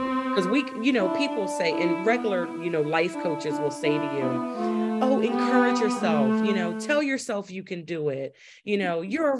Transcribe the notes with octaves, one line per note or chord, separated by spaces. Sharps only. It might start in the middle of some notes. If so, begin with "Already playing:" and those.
Already playing: C4
D4 E4
D4
E4
B3
E4
D4
D4
D4 E4
B3 E4
A3 F4
B3 G4
A3